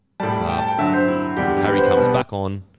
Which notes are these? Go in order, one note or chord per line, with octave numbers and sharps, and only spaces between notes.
A2 G3 A5
G5
A5
G5
G2 D3 F#3 E5
C5
E4
E2 D3 G3 G4
G4
B4
C5
B4
B2 G3